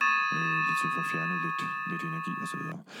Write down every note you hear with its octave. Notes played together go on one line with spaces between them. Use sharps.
C#6 D#6 G#6 A6 D#7 E7